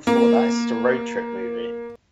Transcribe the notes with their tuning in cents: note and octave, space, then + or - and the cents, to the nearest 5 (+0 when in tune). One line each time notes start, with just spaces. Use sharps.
A#3 +15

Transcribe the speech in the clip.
for that. It's just a road trip movie.